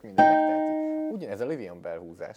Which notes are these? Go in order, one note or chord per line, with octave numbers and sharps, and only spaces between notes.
D#4 G5